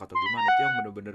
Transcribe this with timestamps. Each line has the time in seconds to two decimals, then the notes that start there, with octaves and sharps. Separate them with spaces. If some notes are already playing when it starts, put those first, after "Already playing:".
0.15 C6
0.26 B5
0.37 A#5
0.48 F#5